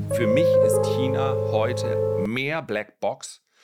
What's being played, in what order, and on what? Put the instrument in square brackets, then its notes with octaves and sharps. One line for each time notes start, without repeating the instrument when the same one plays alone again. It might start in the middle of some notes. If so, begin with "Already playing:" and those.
Already playing: [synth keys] G#2 D#3 G#3
C#5
C5
C5
A4
G#4
A4
A4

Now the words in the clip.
Für mich ist China heute mehr Blackbox